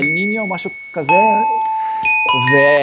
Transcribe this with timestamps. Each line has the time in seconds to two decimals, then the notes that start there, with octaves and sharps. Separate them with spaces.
0.02 C#7
1.09 A5
2.05 D#7
2.29 B5
2.47 A#6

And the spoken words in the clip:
אל ניניו, משהו כזה. ו...